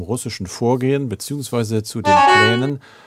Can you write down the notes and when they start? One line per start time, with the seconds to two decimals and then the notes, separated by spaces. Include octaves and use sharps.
2.05 D4
2.16 C#4
2.27 F#4